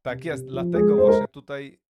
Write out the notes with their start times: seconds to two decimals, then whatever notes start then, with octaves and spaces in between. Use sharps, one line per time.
0.09 C3
0.31 C3
0.53 F3
0.74 G#3 G#4
0.98 G#3 C5
1.08 A#4